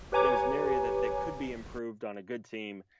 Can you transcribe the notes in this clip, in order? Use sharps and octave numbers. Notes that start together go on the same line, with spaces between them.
G4 B4 C#5 G#5 A#5 D6